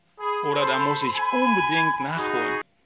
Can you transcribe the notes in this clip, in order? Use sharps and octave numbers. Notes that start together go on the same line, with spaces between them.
G#4 B5
A4 C5
G#5
D#4 F#4 G#4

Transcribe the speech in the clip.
oder da muss ich unbedingt nachholen